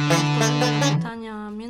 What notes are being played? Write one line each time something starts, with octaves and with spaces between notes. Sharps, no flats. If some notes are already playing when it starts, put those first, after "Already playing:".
Already playing: D3
E3
A3
B3
C#4